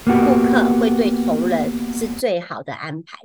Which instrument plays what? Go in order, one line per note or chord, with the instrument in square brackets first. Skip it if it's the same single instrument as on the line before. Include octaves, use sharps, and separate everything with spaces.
[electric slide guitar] A#3 B3 F#4 G4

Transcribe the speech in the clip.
顾客、会对同仁是最好的安排？